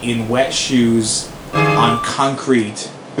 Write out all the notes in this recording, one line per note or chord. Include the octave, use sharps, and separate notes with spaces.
G2 D3 G#4 D6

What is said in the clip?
in wet shoes on concrete,